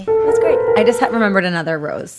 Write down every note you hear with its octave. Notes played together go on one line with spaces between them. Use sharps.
A4
A#4
C5
B4
A#4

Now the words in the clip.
it was great. I just remembered another rose.